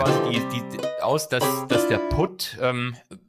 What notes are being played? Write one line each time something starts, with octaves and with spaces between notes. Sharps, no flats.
A#2 D3 E3 F3 D#4 G4
C3 G3
B4 D#5
C3 G4 G#4 C#5 G5 B5
D4 E4 F4 D5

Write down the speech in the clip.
quasi die, die aus, dass, dass der Put ähm,